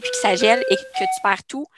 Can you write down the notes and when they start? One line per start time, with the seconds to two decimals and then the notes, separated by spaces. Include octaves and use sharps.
0.02 B4
0.39 C5
0.94 F#5